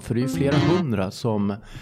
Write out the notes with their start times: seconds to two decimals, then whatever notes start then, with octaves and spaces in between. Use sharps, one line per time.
0.22 C4
0.33 F2 E3
0.52 C#3 F3 D4 E4
0.68 G#2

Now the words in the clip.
För det är ju flera hundra som